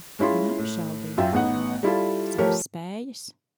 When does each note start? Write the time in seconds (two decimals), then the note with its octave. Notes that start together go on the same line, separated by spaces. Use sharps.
0.19 G#3 C#4 E4 F4 C6
0.58 A2
1.17 F#2 F4 E5 G5
1.33 A1 B3 D#4 F#5
1.83 G3 E4 F4 A4
2.38 F3 A3 G4 A#4 C#5